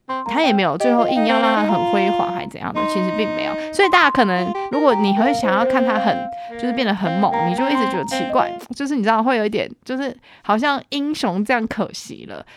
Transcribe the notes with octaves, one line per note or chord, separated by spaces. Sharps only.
C4 C6
A#3 A#5
C4 G5
G4 D#5
F4 D#5
G5
D#4 F5
C4
C4
D#4
F4 A#5
D#4 C6
C6
D#6
C6
F4
G4
A#4
G4 A#5
G5
A#4
F5
D#4 C5
C4
A#3 C5
C4
C5
F5
A#3
C4 F5
G5
A#3 A#5
G5
A#3
C4 A#5
C6
A#5
C4 F5
D#5
F4